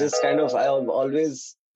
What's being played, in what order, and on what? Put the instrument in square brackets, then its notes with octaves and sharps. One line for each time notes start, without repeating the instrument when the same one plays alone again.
[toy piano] A4 B4 D#5 F5 G5